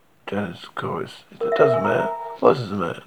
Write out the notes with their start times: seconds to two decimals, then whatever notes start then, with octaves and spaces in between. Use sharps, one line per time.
1.41 A#4
1.52 E5
1.63 A#4
1.74 G#5
1.85 A#5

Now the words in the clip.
Janice chorused. It doesn't matter. What does it matter?